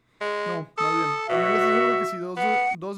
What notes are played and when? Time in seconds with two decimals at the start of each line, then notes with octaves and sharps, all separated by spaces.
0.21 G#3
0.78 A4 D#6
1.29 B2 F#4 E5
2.37 B3 F#5